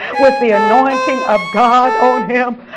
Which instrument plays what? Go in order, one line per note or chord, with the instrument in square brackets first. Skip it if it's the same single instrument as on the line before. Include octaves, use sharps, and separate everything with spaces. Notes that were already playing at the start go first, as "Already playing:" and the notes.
[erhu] G#5
A4
C5
C#6
A4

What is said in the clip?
with the anointing of God on him,